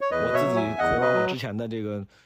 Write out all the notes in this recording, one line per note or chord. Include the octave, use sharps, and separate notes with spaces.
C#5
E2 B4 D#5
B2
C#5 E5
F#3
E5 G#5
E2
E2 D#5 F#5
B2
B4 D#5
F#3